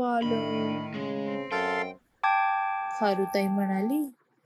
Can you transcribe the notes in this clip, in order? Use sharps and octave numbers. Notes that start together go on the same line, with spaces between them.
A2 D#3 D4 B5
C#3 G#3
C4
F#2 A4 F5 G5 C6
G5 A5 D6 G#6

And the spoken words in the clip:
आलं. खारुताई म्हणाली